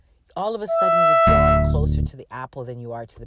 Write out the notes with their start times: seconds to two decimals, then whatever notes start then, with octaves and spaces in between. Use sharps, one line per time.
0.69 E5
1.27 D1 D2